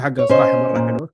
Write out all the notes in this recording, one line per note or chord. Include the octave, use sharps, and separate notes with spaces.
C#5
C#4 C5 D#5
A#2